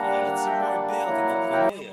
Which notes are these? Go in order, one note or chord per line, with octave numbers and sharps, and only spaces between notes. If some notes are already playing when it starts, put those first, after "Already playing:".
Already playing: G3 A#3 D4 F#5 A#5
E5 G5
D5 F#5
F#5 A#5
F#3 A#3 E4
G5